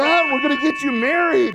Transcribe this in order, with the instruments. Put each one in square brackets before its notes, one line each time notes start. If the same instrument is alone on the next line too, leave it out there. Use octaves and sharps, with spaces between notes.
[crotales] C#6 A6 C#7 D7 E7 F#7